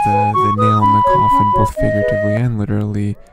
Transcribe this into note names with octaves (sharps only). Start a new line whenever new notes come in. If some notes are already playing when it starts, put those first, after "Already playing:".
Already playing: G#5
B4
F#4 C#6
B4 D#6
C#4 B5
F#4 C#5
C#4
F#4 C#5
C#4 D#5
G#4 B4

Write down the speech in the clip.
the the nail in the coffin, both figuratively and literally,